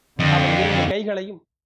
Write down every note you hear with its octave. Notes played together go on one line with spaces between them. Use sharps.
F2 D3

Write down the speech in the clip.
அவன் இரண்டு கைகளையும்